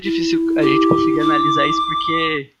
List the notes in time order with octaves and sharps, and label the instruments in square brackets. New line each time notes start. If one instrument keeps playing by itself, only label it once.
[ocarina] E4
[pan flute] G4
D6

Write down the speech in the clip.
difícil a gente conseguir analisar isso porque